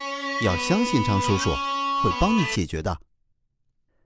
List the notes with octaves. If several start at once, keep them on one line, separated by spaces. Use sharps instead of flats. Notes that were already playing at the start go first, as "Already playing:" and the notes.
Already playing: C#4
B3
B3
C#4
B3
A3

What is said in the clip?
要相信张叔叔会帮你解决的。”